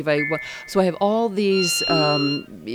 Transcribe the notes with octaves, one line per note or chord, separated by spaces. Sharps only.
A6 C7 C#7
F6
D4 G4 E6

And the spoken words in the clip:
If I wa- so I have all these um,